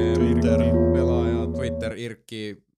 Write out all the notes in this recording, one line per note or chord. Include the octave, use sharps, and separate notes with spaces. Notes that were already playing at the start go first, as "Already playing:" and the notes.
Already playing: E2 F4 G#4
A#3
C#5
F4
G#4
A#3
C#5